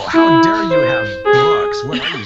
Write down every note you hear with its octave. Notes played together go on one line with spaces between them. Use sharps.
E4
C5
G#4